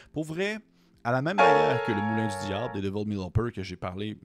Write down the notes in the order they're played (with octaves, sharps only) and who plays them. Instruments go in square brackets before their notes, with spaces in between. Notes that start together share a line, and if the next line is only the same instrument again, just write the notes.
[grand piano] A4 A#4 C#5 F5 G#5 A5